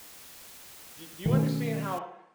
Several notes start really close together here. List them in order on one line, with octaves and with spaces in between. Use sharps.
D#3 B2 A3 C#4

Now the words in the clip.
Do, you understand how